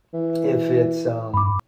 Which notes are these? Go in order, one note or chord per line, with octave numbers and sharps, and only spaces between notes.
E3
G2 B5 D6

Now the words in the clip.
if it's um,